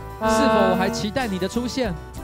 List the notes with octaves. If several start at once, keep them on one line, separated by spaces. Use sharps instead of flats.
A3 A#3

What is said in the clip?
：“是否我还期待你的出现？